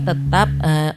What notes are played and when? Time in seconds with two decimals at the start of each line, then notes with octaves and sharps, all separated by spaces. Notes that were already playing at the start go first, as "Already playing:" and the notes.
Already playing: C#3
0.26 C#2